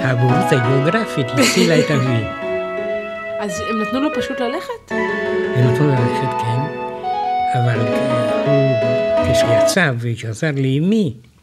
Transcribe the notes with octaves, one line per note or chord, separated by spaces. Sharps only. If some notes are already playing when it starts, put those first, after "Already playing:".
Already playing: C#4 E4
G#5
B3 D#4 F#5
G#5
F#5
D#4 F#4 E5
A4
B4
C#5
D#5
C#4 E4 E5
F#3
G#3
D#5
B4
C#5
F#3 A3 A5
B5
G#3 A5
F#3
G#3
F#3 A3
G#3 B3
F#5
G#5
F#5
E5
G#3 B3 D#5
B3
A3 C#4
B3 D#4
A3 C#4
G#3 E5
G#3 B3
B3 D#4
C#4 E4
D#4